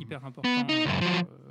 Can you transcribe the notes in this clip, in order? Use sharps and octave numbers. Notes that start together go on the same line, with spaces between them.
B3
D#4
C#2 F#2
F3 F#3